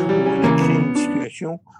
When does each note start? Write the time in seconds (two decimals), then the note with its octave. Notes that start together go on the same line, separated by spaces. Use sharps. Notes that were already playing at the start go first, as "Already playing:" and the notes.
Already playing: E3 F#3
0.09 G3
0.26 C#4
0.44 C#3 E3 A#3 C#4
0.61 B3
0.95 D4